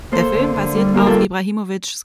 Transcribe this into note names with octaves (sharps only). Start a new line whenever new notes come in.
A#3 A4 C5
D3
D3
G3
A#3 G4 A#4
F4 A4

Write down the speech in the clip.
Der Film basiert auf Ibrahimovics